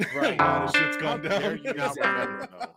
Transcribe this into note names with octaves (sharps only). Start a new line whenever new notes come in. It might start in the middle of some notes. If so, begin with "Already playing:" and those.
F2 D3 E3
D4 C5 A5
G3 C4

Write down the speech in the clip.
Right. a lot of shit's gone How down. You not remember though.